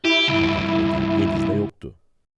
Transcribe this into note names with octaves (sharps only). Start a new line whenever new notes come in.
E4 G4
C#2 G2